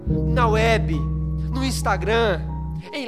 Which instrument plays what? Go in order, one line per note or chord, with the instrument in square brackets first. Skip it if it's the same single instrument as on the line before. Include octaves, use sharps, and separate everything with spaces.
[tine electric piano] C2 D#3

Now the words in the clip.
na web, no Instagram, em